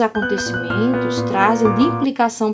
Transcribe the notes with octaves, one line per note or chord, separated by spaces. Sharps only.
G6
B3 F#6
G6
A#2
F#6
A#2 F6
B3
A#2
A#3
A#2 D6
D6
A#2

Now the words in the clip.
acontecimentos trazem de implicação